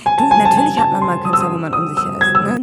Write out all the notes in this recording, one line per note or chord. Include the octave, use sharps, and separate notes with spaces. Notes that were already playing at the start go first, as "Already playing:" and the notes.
G#5
A5
G#5
A5
G#5
A5
C6
D#6
E6
D#6
D#6
E6
G#6
E6